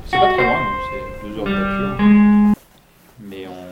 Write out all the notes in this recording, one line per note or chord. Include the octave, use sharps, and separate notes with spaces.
F#4
C5
G3
G#3